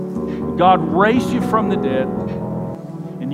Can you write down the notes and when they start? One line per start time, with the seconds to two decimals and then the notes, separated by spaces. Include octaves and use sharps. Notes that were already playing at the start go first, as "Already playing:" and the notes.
0.16 D#2
0.42 D#2
0.67 D#2
0.92 D#2
1.16 B1
1.40 B3
1.66 G#3
1.90 B2
2.16 E1
2.41 E1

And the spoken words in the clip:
God raised you from the dead, and